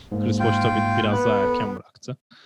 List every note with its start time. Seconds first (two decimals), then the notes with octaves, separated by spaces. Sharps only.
0.12 G#2 A#3
0.40 F4 G5
1.12 B3 F#6
1.43 A4 B4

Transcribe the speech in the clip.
Chris Bosh tabii biraz daha erken bıraktı.